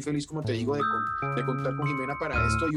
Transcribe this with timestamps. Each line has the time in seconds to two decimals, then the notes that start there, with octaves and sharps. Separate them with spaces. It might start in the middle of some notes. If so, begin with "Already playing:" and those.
0.45 A2
0.80 D#6 E6 G6
1.22 C#3 D7
1.82 C6 C#7
2.34 D2 A2 E6 F6 D#7